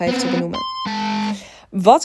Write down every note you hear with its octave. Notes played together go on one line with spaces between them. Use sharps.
B3 C4
C6
G#3 A5